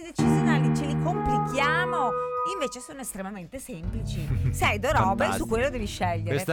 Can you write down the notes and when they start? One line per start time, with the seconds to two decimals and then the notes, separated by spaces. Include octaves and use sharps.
0.19 D#2
1.12 G#4
1.46 B4 D#6
3.83 G#1 C#3
4.28 F1
4.90 A#2
5.56 F4
5.79 D#4
6.01 G#2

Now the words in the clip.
decisionali ce li complichiamo, invece sono estremamente semplici. Sei due robe, su quello devi scegliere. Questa